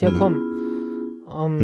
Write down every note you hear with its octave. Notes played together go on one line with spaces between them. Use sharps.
B3 C#4 E4 F4 G#4